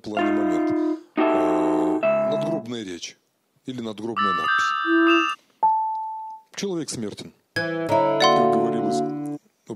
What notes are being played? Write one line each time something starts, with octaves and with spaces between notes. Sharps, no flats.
D#4 F4 F5
D#4 F#4 G4 A4 E5
C#2 E5
D6 E6 A6
D#6 G6
E4
D#6 E7 F7
A5
E3 G#6
D3 E4 C#5 D#5 A#5
A#3 F#4 D5 F5 F#5 C6